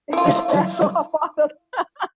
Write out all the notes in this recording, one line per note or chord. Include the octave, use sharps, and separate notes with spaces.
E4 F4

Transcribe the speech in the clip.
Fechou a porta